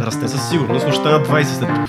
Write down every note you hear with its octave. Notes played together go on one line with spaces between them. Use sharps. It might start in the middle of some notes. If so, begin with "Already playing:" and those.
D3
C3
A#2
G2
F3 A#3
D4
G3 C4
F3 A#3
C3 F3
F3
A#2 D3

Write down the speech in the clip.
Расте със сигурност, но ще станат 20 след